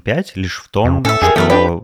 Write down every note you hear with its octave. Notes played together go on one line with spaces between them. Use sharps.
F2
A2 C#4 A4 E5
F2 G4 G#4 A#4 G#5
E3 A3 B3 E5 F5 G5
D4 G4 B4 D5 G5